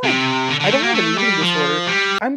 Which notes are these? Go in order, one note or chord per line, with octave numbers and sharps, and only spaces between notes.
C3
D3
D3
A3
A#3
A3
G3
F3
G3